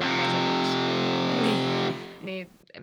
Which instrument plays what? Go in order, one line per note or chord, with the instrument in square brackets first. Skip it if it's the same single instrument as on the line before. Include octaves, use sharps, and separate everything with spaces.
[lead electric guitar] F2 C3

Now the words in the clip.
lämpee sekunnissa näin meillä. Niin, niin en